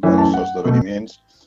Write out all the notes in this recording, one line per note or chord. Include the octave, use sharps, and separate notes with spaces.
F#2 E3 A3 C#4 E5
A5
F#5
B2 A3